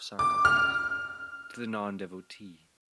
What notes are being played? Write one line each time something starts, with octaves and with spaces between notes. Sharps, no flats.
D6
F6